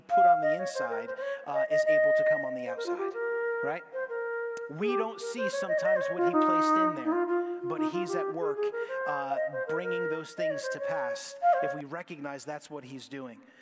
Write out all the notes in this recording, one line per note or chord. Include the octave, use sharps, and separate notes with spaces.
F5
D#5
C#5
C5
A#4
C5
C5
C#5
D#5
D#5
D#5
C5
A#4
F4
G4
A#4
C5
A#4
G#4
G4
A#4
C5
C#5
D#5
C#5
D#5
C5
C#5
F4
D#4
D#4
F4
F4
F4
D#4
F4
G4
G#4
G#4
A#4
C5
F5
D#5
C5
A#4
A#4
D#5
C#5
C5
C#5
F5
C5
C#5